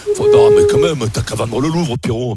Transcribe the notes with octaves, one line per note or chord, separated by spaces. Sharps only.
G#4
F#4
G#4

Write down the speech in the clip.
Faut... Non, mais quand même, t'as qu'à vendre le Louvre, Pierrot.